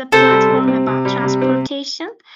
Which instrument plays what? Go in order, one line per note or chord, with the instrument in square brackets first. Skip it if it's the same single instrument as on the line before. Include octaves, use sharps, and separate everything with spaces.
[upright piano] C3 [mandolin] A4 C5
[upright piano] G3
C3
C4
C3
G3
C3
C4